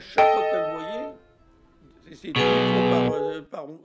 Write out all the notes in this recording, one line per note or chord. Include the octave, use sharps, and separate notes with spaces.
A4 D#5 G5
B1 B2 G#4 B4 G#5